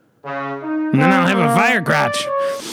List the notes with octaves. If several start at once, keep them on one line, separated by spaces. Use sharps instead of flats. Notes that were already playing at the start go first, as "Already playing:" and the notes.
C#3
D#4
C4
A#3
D5
C#5